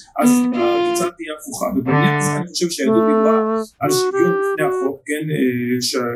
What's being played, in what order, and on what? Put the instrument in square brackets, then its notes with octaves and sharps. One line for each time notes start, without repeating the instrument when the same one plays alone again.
[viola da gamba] B3
F4
[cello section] D3
[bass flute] A3
F#4
G4
F#4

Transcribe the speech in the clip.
אז התוצאה תהיה הפוכה. ובעניין הזה אני חושב שהיהדות דיברה על שוויון בפני החוק, כן, אה,